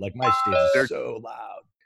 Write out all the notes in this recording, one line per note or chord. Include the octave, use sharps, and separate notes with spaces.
G5 C6 E6
C#5 D#5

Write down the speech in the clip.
Like my stage is They're- so loud.